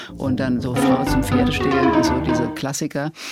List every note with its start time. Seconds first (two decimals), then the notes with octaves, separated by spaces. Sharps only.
0.09 A#1
0.26 G#2
0.42 A#1
0.58 E2
0.74 C#3 B3
0.82 C4
0.91 E2
1.07 G1 D4
1.23 G2
1.32 B3
1.39 G1
1.55 E2
1.60 F#4
1.71 C#3 F4
1.83 E2 E4
1.93 D#4
2.04 D#2 D4
2.20 D#3
2.29 D#4
2.36 D#3